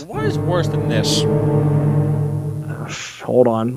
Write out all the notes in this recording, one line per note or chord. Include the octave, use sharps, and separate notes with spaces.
G#1 A2 D3 D#3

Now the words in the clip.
What, what is worse than this? Hold on.